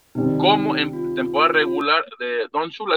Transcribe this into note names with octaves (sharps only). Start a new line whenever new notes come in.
C3 D#3 G3 C4 D#4
F4
F4